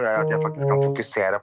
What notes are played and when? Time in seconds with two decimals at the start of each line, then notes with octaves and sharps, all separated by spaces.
0.16 D#3
0.57 C#3